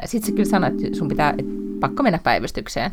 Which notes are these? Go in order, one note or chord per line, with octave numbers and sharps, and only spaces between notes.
G#3 B3 D4 D#4 G4